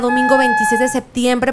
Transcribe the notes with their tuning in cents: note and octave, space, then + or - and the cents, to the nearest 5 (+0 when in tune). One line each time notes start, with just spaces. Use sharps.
G#5 +45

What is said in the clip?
domingo 26 de septiembre.